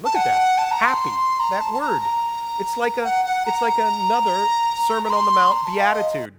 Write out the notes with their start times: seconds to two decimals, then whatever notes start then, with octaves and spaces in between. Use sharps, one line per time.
0.05 A5
0.16 F#5
0.58 A5
0.71 A#5
0.85 C6
1.39 A#5
1.60 A5
1.74 A5
1.81 A#5
2.01 A#5
3.04 F#5
3.25 F#5
3.46 A#5
5.05 A#5
5.10 C6
5.51 A#5
5.65 A5
5.79 F5
5.92 D#5